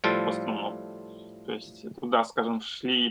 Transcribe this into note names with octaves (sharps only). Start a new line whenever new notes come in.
A2 F3 G3 F4 A4 A5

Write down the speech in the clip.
в основном. То есть туда, скажем, шли